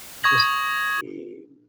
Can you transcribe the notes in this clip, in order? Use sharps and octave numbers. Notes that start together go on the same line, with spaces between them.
C#6 D#6 G#6 A#6 F#7